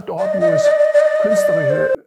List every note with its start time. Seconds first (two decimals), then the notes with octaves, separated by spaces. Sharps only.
0.18 D5
0.25 D#5
0.34 D5
0.40 D#5
0.48 D5
0.56 D#5
0.63 D5
0.71 D#5
0.78 D5
0.85 D#5
0.93 D5
1.00 D#5
1.07 D5
1.16 D#5
1.23 D5
1.30 D#5
1.38 D5
1.70 C5